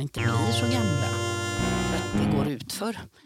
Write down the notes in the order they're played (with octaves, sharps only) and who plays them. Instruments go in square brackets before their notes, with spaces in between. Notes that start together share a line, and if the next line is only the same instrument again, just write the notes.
[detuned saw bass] G2 [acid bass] A#2 [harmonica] F4
[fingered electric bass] B1 B2
E1 G#2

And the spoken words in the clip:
inte blir så gamla för att det går utför.